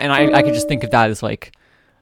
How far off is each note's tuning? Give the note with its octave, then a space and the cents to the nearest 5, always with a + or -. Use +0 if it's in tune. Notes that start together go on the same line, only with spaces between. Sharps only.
D#4 -15 D5 -5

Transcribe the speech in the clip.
And I, I could just think of that as like